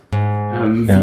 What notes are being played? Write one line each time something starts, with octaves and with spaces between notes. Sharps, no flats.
G#2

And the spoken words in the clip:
Ähm, Ja.